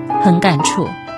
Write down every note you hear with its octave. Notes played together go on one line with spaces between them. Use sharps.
D4 G#4 G#5
D4 G#4 A#5